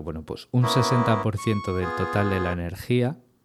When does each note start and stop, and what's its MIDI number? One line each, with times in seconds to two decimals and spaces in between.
0.63 1.22 58
0.63 1.22 59
0.63 1.22 61
0.63 1.22 64
1.38 1.79 85
1.81 2.53 59
1.81 2.53 65
1.81 2.53 68